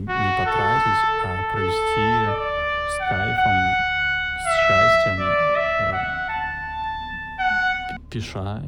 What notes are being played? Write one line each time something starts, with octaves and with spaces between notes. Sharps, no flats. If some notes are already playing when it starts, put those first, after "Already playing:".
F#4
A4
A4
A4
D5
F#5
F#5
E5
D5
E5
F#5
A5
F#5